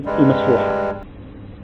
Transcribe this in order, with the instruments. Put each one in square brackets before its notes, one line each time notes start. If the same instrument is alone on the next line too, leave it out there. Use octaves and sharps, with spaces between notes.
[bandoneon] G2 G3 G#3